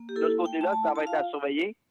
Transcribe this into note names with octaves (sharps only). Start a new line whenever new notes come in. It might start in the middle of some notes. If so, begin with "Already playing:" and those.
Already playing: A#3
G4
E4 A4
A3
G5
A3 A5
A5
E4
A5
F4 F5